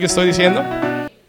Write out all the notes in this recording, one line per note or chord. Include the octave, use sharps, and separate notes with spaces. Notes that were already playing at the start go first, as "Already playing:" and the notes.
Already playing: E4
F#3
F#3
E4
B2 F#4
F#4
B2
E4
B2 D4